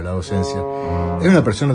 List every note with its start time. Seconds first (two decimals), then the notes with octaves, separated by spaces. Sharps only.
0.21 C#3
0.81 F2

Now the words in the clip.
docencia. Era una persona